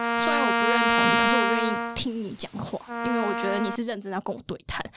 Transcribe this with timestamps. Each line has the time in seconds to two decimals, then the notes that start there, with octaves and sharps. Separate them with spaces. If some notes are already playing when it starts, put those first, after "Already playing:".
Already playing: A#3
2.90 A#3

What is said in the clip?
：“虽然我不认同你，可是我愿意听你讲话，因为我觉得你是认真要跟我对谈。”